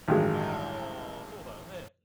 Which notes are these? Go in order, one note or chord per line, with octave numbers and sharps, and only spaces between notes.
A1 G2 D#3 F#3 G#3